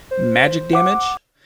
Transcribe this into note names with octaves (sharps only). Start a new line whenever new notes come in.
C5
F#5 D6